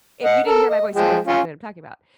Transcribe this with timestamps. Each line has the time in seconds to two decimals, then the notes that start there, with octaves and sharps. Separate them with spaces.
0.24 D#5 F#5
0.47 A4 A#4
0.70 D#5
0.95 F3 G#3 G5
1.27 C#4 F4